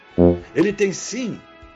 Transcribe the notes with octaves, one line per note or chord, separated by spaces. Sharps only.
F2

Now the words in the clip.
Ele tem sim